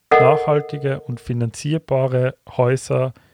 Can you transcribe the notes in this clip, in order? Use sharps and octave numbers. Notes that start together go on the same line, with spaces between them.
A4 A#4 D#5 F#5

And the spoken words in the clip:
nachhaltige und finanzierbare Häuser